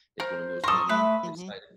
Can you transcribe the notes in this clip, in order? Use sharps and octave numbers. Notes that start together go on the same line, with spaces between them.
A#4 C5
A4 A#4 C6 C#6 D#6
A3 B4 E5